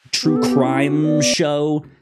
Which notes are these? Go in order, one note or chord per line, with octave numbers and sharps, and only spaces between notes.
B3 G4
A4
G4
C#4 E4
F#4
B3 D5